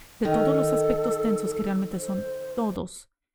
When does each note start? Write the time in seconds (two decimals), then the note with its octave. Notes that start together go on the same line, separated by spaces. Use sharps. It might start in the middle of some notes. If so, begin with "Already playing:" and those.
0.25 D#3 A4
1.96 C5